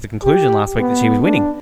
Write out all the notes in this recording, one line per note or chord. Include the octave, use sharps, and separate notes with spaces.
G4
B3
D4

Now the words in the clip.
the conclusion last week that she was winning.